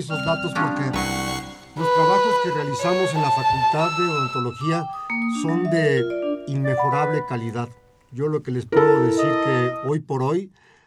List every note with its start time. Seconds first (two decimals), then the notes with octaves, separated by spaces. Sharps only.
0.10 G3 C4 F6
0.55 F3 C#4 D4 G4
0.93 C2 F#3 B4 F#5 C#6 C7
1.79 B4
2.80 C#5
3.19 A5
3.82 E6
4.61 D6
4.72 G5
4.93 D#6
5.10 A#3
5.22 D#6
5.35 D4
5.49 F#3
5.65 E5
5.77 A#4
5.97 F4
6.10 D5
6.22 D4
6.64 D5
6.77 F#5 B5
6.92 B4
8.72 E4 A4 A#4
9.19 D#5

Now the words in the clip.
esos datos porque los trabajos que realizamos en la Facultad de Odontología son de inmejorable calidad. Yo lo que les puedo decir que hoy por hoy